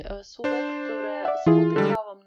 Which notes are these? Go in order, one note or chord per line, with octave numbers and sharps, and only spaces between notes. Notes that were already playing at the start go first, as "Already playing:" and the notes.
D4 C5
D5 E5 F#5
E3 E4 F4 G#4
D3 G3 G#3 A4